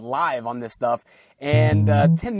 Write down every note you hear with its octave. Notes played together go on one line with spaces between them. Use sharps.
A#2
G#2
E3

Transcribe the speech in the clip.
live on this stuff. And uh, 10